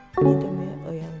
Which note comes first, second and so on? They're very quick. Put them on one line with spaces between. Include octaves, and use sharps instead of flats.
F#4 D3 C#4